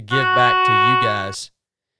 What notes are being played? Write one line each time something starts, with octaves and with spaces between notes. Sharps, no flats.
F#4